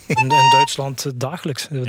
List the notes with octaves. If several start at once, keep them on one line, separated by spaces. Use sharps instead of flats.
A5
A#5